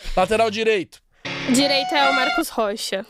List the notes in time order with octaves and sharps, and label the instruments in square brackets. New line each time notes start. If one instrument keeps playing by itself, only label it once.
[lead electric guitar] C#3 F3
F#5
[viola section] F5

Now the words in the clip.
Lateral direito, Direita é o Marcos Rocha.